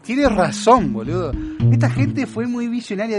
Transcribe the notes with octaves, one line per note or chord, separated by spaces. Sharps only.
G#3
G#3
A#1
D#4
A#2
A2